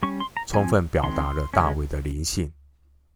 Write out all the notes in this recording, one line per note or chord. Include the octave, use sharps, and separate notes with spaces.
G3 C#4 C#6
C6
A#5
F3 C4 G#5
D#3 G#3 C4 C6
C#3 G#3 C#4